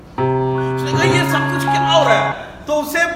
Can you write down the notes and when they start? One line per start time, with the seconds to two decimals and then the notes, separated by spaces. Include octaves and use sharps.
0.18 C3 A#5
0.55 C#6 F#6
0.93 C#3 A#5
1.01 C3
1.10 C#3
1.30 C#6 G#6
1.67 G#5
2.06 C#6 F#6 C7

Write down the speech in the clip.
اس نے کہا، یہ سب کچھ کیا ہو رہا ہے؟ تو اسے